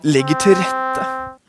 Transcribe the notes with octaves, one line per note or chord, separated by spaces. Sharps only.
C4